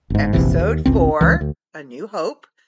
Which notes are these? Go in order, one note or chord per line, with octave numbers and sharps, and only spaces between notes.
G1 G#2
F1 A#1 C3 E3
D#2
G#1 C#2 C4
C#2 E3
D2